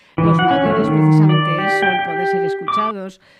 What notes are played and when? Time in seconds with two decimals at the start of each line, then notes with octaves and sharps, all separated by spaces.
0.18 E3
0.39 F#5
0.51 C#4
0.66 A3
0.82 D#3
1.29 D5
1.58 G4
1.82 G5
1.99 G4
2.68 D6